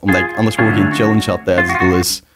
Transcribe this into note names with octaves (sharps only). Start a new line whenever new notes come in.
F4 G#4
D3 F#3 A3 C#4 F4 G#4
F#4
F4
F#4
F4
F#4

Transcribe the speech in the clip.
omdat ik anders gewoon geen challenge had tijdens de les.